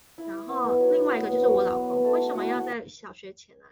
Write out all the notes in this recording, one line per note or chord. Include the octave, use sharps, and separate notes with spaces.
E4
B3
F#3
B3
F#3
B3
A3 A4
E4 F#4